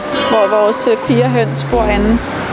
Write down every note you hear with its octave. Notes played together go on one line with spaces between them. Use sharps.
C4 D#4 B4
C#3
A1 B2